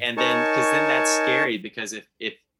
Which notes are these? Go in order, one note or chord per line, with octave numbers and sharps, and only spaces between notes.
D#4 A#4 C#5 G#5 A5 C#6